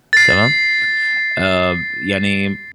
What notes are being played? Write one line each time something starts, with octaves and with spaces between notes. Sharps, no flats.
A6 C7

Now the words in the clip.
تمام؟ آه يعني